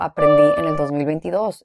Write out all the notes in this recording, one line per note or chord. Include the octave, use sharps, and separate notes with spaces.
D5